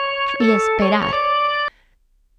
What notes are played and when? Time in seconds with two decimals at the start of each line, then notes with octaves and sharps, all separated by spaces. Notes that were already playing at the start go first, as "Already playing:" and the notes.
Already playing: C#5
0.41 A4
0.82 C#5
1.03 C#5
1.13 D5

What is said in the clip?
y esperar.